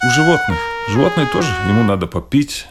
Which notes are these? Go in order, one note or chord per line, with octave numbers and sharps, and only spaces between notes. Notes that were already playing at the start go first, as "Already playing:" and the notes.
Already playing: F#5
A#4
G#4
F#4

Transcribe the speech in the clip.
у животных. Животные тоже, ему надо попить,